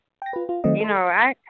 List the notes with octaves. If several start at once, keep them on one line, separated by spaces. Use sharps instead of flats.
G5 A#6
F4 B4
F4
D#3 F#3 A3 C4 D#5
A4 C6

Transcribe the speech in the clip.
you know, I